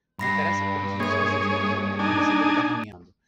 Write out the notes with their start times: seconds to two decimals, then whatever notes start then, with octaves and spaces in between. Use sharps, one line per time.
0.19 G2 B5 A#6 C7
1.00 A#3 G#4 C#5 G#6
1.99 D4 D#4 G#5